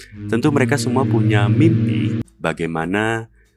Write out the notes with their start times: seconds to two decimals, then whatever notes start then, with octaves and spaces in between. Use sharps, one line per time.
0.10 G#2
0.41 A#2
0.73 G#2
1.04 A#2